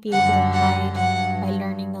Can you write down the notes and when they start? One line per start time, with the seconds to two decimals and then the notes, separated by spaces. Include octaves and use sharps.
0.11 F#2 D3 G3 F#5
0.54 F#5
0.95 G2 F#3 F#5